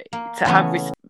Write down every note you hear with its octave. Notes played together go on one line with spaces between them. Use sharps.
A#3
C#3 E3 A3 B3 C#4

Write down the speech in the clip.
to have res-